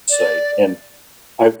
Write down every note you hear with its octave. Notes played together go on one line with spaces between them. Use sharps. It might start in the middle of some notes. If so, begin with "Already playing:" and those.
D5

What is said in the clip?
site. And I,